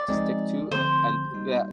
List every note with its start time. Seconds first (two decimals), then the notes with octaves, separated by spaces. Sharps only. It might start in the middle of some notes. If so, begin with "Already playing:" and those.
Already playing: D5
0.08 F3 G#3 C4 D#4 G#4
0.71 D3 F3 A3 C4 C5
1.34 G3 A#3 D#4 F#4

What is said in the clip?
to stick to, and the